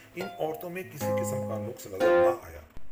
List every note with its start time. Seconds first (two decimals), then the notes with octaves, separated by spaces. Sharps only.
0.21 F5
1.01 G#2
2.00 C4 F4